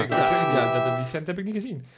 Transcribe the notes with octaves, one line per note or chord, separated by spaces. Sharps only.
E3 G4 E5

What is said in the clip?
Ik wou ja, zeggen, die, ja. dat, dat- die cent heb ik niet gezien.